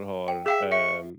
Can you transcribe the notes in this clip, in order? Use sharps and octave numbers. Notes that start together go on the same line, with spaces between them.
G5
G#4 E5 F5 G5
E5 C#6